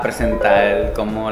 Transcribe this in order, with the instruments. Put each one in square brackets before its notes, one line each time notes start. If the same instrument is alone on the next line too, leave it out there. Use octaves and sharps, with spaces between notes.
[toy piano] D5
F4
C5
D5
A#4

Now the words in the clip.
presentar como